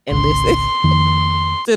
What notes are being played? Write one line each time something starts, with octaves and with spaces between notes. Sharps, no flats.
G#1 C#2 C#3 C6
F2 D#3 A#3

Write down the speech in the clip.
and listen to